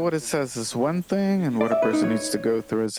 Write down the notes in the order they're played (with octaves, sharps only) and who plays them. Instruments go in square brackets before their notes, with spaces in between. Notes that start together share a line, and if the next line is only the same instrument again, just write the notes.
[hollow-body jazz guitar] D5
E5
B4
D#4
C#5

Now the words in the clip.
what it says is one thing, and what a person needs to go through is